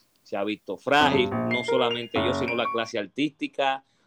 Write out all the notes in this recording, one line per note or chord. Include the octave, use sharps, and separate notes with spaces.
F2
G2
A#1
C7
A#4
F7
F#1
D7
C#6